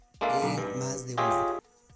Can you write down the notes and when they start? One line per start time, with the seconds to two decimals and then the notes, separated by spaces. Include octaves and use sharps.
0.21 G#3 A#3 D4 A4 E5 F5
0.42 B1
0.58 G2
1.18 F4 G4 G#4 C#5 D#5 E5